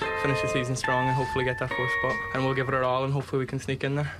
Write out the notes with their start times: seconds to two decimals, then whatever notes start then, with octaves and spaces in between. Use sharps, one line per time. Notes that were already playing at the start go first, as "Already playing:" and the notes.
0.02 A4 C5 D#5
0.84 A5
1.71 A#4 C#5